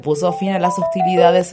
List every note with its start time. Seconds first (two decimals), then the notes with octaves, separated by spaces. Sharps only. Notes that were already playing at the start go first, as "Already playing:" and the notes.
0.10 A4
0.28 G5
0.47 D5
0.64 B5
0.82 E5
1.00 F#5
1.17 B4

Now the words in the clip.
puso fin a las hostilidades